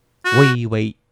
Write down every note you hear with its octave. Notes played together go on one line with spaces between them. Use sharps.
F#4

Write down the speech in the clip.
微微